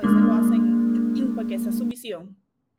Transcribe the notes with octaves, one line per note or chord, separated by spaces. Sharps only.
G#3 A#3 D4